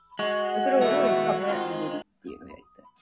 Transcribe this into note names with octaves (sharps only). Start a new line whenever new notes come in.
G#3 F#4
B2 E3 A3
D#3 C4 F4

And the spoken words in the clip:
それをすごいね。入れるっていうのをやりたい。